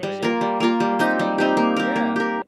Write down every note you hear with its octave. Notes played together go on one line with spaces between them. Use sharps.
G3
A#3 F4 A#4
G3
A#3 F4 A#4
G3
C4 D#4 G4
G3
C4 D#4 G4
A#3
G4 A#4
A#3
G4 A#4